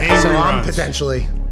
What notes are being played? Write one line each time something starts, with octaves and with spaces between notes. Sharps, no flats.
D#4 A4 B4 D5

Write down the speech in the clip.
Angry so I'm runs. potentially.